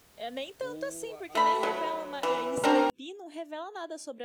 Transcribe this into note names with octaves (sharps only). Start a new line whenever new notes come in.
A3 B5
F#3
E3
C4 D4 F#4 A#4